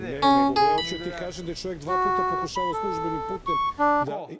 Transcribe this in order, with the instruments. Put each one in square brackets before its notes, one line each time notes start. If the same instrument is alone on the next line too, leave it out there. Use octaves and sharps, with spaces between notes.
[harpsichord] C#4
G#4
B5
[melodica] F#4
B5
A4
C#6
D4